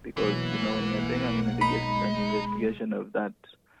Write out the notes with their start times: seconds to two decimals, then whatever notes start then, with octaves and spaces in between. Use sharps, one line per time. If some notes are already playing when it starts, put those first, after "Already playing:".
0.17 B2 E3 F#3 A#3 F#5
0.65 B1
1.61 G#3 D#4 B5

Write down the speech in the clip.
Because you know when you're doing an investigation an investigation of that